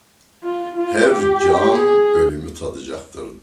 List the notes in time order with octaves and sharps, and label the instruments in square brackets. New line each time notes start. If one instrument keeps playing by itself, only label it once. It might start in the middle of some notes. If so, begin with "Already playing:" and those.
[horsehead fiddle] F4
F4
G4
G#4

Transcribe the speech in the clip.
Her can ölümü tadacaktır